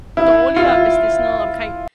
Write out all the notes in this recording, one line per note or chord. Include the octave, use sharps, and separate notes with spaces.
E4
F4